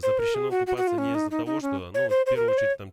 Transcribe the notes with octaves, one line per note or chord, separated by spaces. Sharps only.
C5
A#4
G#4
F#4
F#4
F#4
F4
C#4
D#4
D#4
D#4
C#4
C#5
C5
C5
A#4
C5
C#5